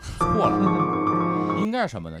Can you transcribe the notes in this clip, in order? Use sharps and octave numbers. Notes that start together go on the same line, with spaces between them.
F3 D6
G#2 D6
F3 C#6
D6
G#2 C#6
D6
F3
C#6
G#2
C#6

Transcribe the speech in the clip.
错了，应该是什么呢？